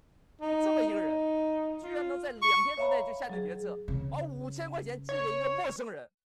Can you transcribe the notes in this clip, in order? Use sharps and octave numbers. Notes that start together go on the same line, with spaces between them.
D#4
D#4
F4
C#6
C#5 E5 F5 A#5 B5
F#3 G#4
C#3
C#5